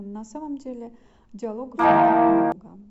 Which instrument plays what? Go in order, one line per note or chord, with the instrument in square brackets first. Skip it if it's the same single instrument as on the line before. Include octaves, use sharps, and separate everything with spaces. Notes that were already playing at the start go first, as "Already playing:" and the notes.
[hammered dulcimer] D#3 F3 A#3 [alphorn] E4